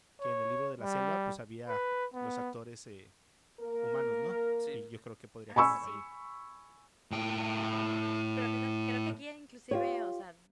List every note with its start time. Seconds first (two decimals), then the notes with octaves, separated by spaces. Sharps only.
0.20 C#5
0.81 G3
1.68 B4
2.13 B3
3.61 A#3 A#4
5.56 G#5 B5 C#6 E6
7.11 A2 G5
9.71 F4 G4 C#5